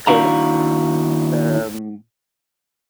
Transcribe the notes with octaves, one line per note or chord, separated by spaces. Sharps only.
D#2 D4 E4 F#4 F5 A#5